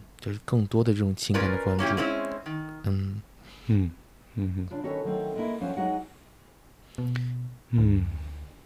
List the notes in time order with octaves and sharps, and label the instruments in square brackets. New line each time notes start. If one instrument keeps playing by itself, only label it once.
[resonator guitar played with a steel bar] C#4 F4 A#4 B4 D5
A#3 C#4 E4 G4
G#3 C4 C#4 E4
D#3
[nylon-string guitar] C#3 D4 F4
D#3 C#4 F#4 A4 B4 C#5
D#3 F#3 A3 C4
G#3 A#3 E4
D2 F3 C#4 B4 C5 F#5
F#3 G#3 D#4 F#4 F#5
[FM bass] B2
D2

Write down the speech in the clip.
就是更多的这种情感的关注，嗯。嗯嗯哼。嗯。